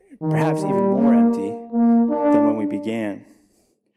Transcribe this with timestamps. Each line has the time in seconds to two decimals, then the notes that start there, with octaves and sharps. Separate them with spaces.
0.22 D#3
0.59 G3
0.97 A#3
1.72 A#3
2.09 D4